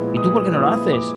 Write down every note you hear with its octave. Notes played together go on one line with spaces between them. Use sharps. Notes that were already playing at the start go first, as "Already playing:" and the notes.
Already playing: A#2 F3 G#3 B3 E4
D#6
A#2 F3 G#3 B3 E4 D#6
D6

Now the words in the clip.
¿Y tú por qué no lo haces?